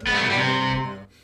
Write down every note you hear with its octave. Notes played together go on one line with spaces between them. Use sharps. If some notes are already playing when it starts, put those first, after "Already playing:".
B3
A3
B2
G3
C3